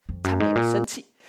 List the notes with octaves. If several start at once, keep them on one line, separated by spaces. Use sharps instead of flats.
F2
F#2
G#2
A#2